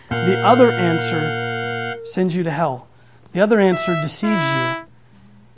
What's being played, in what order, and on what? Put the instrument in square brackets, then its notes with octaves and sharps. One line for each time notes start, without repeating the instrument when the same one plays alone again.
[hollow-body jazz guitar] A#2 [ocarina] A#4 [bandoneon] F5 F#5 G6
[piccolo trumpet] E5
E4